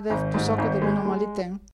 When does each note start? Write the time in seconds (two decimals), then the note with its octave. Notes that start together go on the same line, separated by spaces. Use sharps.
0.10 G#1
0.34 G#2
0.58 G#1
0.82 G#3
1.05 G#3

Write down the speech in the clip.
да е в посока да го намалите.